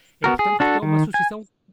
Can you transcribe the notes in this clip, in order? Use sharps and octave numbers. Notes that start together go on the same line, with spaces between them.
B3 F#4 A#4
G#4
D4 F#4 A4
D#3
G#5